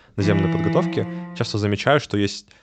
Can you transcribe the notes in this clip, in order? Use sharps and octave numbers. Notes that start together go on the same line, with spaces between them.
E3
F3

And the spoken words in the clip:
наземные подготовки, часто замечаю, что есть